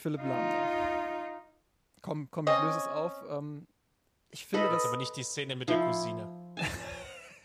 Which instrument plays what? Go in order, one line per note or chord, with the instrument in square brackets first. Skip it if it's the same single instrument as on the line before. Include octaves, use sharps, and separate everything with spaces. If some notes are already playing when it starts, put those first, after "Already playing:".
[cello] D#4 F4
[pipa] C4 C#4 D#5
[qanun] A4 B4 D#5 B5
F3 E4
G#5 A5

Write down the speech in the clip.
Philipp Lahm, nee. Komm, komm, ich löse es auf. Ähm, ich finde das. aber nicht die Szene mit der Cousine.